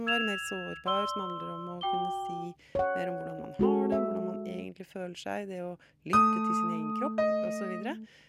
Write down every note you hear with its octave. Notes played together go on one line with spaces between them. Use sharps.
E6 G#6 E7 F7
D5 C6 E6 G7
F#4 G5 D6 G7
C#5 F#5
G#3 F#4 A4
E5
A3 D#6
D#5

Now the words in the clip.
om å være mer sårbar, som handler om å kunne si mer om hvordan man har det, hvordan man egentlig føler seg, det å lytte til sin egen kropp osv. Og,